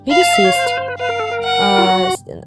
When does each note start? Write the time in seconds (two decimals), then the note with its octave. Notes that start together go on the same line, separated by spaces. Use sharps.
0.10 F5 B5
0.21 A5
0.33 E5
0.44 C#5
0.55 C5
0.66 B4
0.77 C5
0.88 B4
0.98 B4 F5
1.09 A#4
1.20 A4
1.31 A#4
1.43 F#5
1.78 F4
1.87 F#4